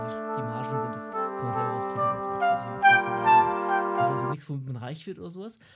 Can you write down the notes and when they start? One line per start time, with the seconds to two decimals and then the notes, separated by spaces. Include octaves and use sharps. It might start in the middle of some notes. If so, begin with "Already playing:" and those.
Already playing: A3 D4
0.27 A4
0.70 A4
1.12 G3 C4 G4 A4
1.55 A4
1.97 D5
2.41 F5
2.83 G3 A#3 F4 G5
3.25 A5
3.69 G5
3.97 F5